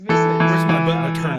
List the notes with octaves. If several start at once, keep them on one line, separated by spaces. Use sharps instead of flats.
E3 A4
E3
E3